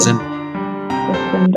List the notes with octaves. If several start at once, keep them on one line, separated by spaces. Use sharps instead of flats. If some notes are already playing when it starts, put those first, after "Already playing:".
Already playing: D3 A#5 D6
D4
G3
C3 G5 A#5
A4 C5
G3